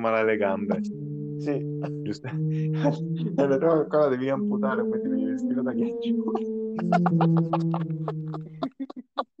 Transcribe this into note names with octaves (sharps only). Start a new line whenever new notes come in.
A3
G#3
D3
D#3
E3
F#3
G#3
A3
C4
B3
A#3
A3
F3
E3
E3
D#3